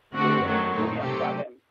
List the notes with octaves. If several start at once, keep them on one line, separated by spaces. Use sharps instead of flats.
D3 A3 C4 F#4
F#2 D#3 F#3 A3 D#4
A#2 A3 C4 D#4
C3 F#3 A3 C4 G4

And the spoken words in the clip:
אה, דודי אמסלם,